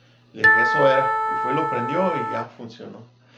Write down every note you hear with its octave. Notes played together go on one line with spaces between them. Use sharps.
A4 A6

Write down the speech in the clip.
Le dije, eso era. Y fue y lo prendió y ya funcionó.